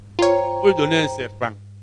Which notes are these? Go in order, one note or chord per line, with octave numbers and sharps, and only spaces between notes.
F4 C5 C#5 G5 A#5